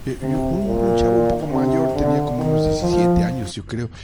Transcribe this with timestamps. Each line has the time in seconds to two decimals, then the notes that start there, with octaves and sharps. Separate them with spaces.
0.21 C3
0.64 A#2
1.51 C3
1.94 D3
2.38 D#3
2.82 F3